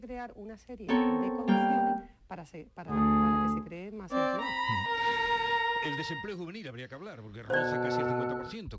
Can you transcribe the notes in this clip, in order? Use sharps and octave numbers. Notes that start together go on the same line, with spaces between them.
B3 C4 A4 A#4 C#5
G3 A#3 G5 F6
D2 G#4
C4 D5
A#5 B5
A#4
B2 A4 C5 D5 E6 F#6